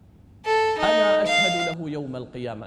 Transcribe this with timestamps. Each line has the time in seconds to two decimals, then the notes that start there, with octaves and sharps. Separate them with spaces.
0.45 A4
0.78 D#4
1.26 F5